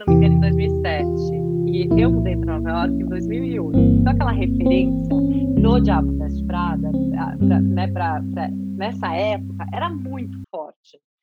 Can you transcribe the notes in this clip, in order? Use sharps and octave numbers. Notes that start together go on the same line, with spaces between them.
E2 C3 E3 G4
F4
C2 A#2 F3 A#3 E4
C#4
G1 G2 E3 A#3 C4
C4
C#4
C#2 C#3 F3 G#3
C4
G2 G3 C4